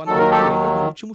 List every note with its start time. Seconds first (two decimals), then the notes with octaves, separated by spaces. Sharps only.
0.06 D#2 D#3 F#3 A4
0.18 A#4
0.31 G4 A4